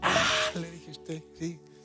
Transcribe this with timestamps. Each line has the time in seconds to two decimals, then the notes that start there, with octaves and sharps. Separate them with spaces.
0.16 E5
0.23 F6
0.30 D#5